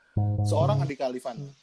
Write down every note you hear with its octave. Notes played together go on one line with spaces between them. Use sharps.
G#2
G#2
C#3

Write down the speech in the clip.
Seorang Andika Alifan, Hmm.